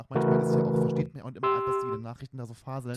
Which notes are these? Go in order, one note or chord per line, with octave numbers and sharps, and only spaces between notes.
C#3 E3 A3 F#4 A#4 B4
G4 C6 E6